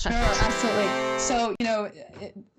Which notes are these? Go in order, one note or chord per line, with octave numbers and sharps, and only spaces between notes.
E3 G3 C4 E4 G4
G4
C3 A3 C4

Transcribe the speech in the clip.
Sure, absolutely. So, you know, it,